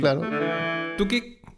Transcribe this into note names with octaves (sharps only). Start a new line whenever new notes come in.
A3
D3
E3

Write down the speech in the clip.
claro. tú qué